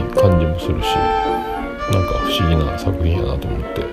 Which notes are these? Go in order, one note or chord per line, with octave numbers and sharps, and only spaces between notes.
C5
A4 G5
D5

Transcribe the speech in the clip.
感じもするしなんか不思議な作品やなと思って。